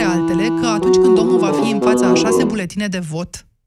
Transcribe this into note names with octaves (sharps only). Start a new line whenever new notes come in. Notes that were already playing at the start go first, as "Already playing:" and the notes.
Already playing: E3
F#3
F#3
E3
F#3
E3
D3
C#3
B2
B2
B2
E3
F#2
E2